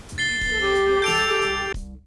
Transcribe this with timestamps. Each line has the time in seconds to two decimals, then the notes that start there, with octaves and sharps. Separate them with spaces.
0.18 A6 C7 G7
0.51 A4
0.61 G4
1.02 A4 G6 D7 F7
1.30 G4